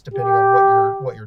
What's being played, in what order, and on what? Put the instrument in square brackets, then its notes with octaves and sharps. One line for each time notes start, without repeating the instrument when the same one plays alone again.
[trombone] G4